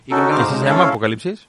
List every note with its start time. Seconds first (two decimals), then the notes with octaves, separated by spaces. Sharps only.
0.11 C#4 D#4 F#4 A4
0.31 C#3 D#4 C5 D6 F6
0.46 G#3
0.69 C#4 E4 A4 F5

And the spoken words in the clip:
Y creo que en ¿Y Amazon si se llama Apocalipsis?